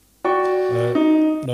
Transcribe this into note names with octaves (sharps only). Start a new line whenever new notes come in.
F#4 D5 G5 C#6
D#4